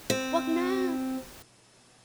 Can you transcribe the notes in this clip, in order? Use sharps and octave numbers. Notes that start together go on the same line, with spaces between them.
C4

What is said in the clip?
Wag na.